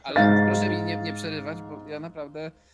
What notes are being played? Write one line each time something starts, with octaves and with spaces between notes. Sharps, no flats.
G#2 F5 A6